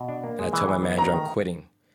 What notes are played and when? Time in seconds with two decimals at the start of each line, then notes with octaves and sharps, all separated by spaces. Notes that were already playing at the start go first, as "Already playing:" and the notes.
Already playing: B2
0.09 D4
0.24 A#3
0.39 G#3
0.53 E3
0.68 E3
0.83 B3
0.98 F#3 A#5
1.13 D#3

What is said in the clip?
and I told my manager I'm quitting.